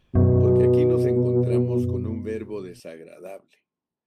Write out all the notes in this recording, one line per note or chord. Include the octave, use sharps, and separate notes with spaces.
F#2 B2